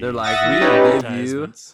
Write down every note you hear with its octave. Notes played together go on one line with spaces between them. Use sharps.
E5 F#5 D#6 A6 A#6
C#4 D#4 E4 G4 B4